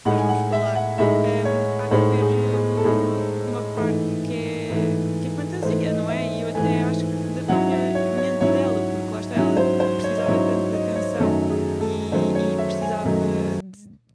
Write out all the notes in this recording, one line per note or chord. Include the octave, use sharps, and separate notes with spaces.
A2 G#3 D#4 F#5
G#5
F#5
E5
F#5
A2 G#3 D#4 E5
C#5
A2 G#3 D#4 C5
G#4
G#4
A4
A2 G#3 D#4 G#4
G#2 E3 A3
G#2 E3 A3
G#2 E3 A3 C5
D#5
E5
G#2 E3 A3 G#5
G#2 F#3 C#4 E4 F#5
E5
C#5
C#5
G#2 F#3 C#4 E4 C#5
G#2 F#3 C#4 E4
C5
C5
C#5
D#5
G#2 F#3 C#4 E4 C#5
D#5
C#5
F#2 D#3 F#3 A3 D#4 A4
G#4
A4
F#2 D#3 F#3 A3 D#4 C5
C#5
E5
G#5
F#2 D#3 F#3 A3 D#4